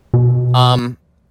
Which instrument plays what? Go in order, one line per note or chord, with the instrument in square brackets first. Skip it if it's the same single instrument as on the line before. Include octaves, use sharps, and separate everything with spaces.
[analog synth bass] B2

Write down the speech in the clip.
Um,